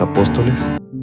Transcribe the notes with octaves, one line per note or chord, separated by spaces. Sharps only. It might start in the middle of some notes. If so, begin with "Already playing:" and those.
Already playing: F#2 D3 F#3
D#2
D3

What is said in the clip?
apóstoles